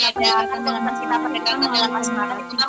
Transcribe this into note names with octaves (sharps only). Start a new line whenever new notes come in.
G4
F3 A#3
D#4
F4
B3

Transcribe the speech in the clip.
beda. pendekatan Kan dengan masyarakat itu kan masyarakat komunikasi itu kan